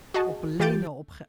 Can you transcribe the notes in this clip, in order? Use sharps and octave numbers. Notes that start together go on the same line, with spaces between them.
F#4 G#4 D#5 A5
E3 F4 G4 G6 A6 D7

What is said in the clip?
op lenen op,